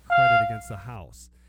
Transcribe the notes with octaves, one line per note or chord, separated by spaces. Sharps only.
F5